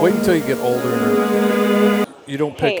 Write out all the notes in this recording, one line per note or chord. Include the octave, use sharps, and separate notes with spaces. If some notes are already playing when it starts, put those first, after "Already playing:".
Already playing: G#3
A#3
A#3
G#3 B3 C#4
A#3
A#3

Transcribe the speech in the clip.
Wait until you get older and you're you don't pick.